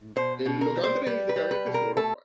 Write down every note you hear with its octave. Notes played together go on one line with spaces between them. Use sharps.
B2 C5
B2
A#4
G3
C5
G3 B4
B4
G3
B4
B2
A#4
A3 A4